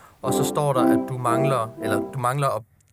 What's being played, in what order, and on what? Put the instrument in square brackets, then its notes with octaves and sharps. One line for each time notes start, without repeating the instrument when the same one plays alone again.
[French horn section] F2 D3 G3
C3 G3 C4 E4
E3 G3 A#3 E4
C3 G3 A#3 E4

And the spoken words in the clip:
og så står der, at du mangler, eller du mangler at